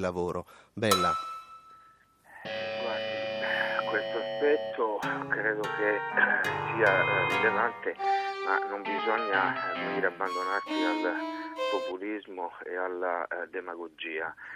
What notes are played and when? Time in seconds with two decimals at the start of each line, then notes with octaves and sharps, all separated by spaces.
0.91 E6
2.46 C#5 E5
5.03 C#3 E3
5.64 A3 A#4 G5 A#5
6.11 G#3 B3 G5
6.44 G2 A#2 D3 D#4 G#4
6.86 C4 B4 C6 D#6
7.30 G3 B3 G#4 C#5 F5 A#5
8.00 G4
8.86 A3
8.98 G#4
9.18 D#5
9.34 C3
9.56 E5
9.75 F2
10.27 C#6
10.67 D#4
11.16 E4
11.58 C5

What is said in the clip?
lavoro. Bella. Beh, guardi, questo aspetto credo che eh, sia eh, rilevante, ma non bisogna eh, dire, abbandonarsi al populismo e alla eh, demagogia.